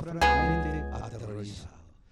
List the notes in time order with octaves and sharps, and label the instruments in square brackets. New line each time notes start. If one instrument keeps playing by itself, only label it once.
[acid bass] C#2 [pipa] B3 G#4